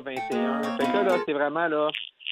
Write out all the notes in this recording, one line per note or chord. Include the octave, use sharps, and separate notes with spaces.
A3 G5
G#3 A#3 D#5
C4 C#5
B3 C4 D#4 E4 F#4 F5 B5
G#3 F4 A4 A#4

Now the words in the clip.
21. Fait que là, là, c'est vraiment là.